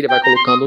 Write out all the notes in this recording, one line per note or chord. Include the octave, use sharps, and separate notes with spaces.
G5
A#5
C6
D#6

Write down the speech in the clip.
ele vai colocando